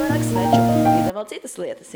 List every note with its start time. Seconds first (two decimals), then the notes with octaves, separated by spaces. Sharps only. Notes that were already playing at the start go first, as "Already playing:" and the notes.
Already playing: D#4
0.09 A#2
0.31 A#3 A#5
0.44 G5
0.53 A#2 F5
0.69 D#5
0.75 D#4
0.85 G5